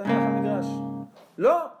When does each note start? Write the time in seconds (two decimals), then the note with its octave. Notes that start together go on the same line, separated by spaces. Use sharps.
0.05 G#2 C#3 A#3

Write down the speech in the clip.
אני הולך למגרש. לא,